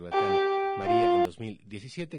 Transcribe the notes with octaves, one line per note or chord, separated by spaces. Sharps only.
G4
F4